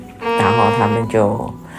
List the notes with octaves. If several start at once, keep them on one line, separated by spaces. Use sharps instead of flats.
A#3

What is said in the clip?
然后他们就